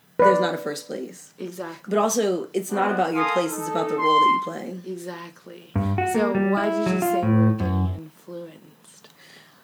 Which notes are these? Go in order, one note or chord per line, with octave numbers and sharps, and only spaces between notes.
B4 D5
B3 C4 D4 F#4
A4 A#4 F5 G#5 C6 D#6
D#4 A4
C6
G2
F#4
A#3
G3
E4
F#3
F4
A2
F#2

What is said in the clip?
there's not a first place. exactly. But also, it's not about your place; it's about the role that you play. Exactly. So why did you say we're getting influenced?